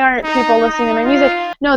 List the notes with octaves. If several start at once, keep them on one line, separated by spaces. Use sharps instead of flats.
D#4
D#4
F4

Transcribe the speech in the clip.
aren't people listening to my music? No,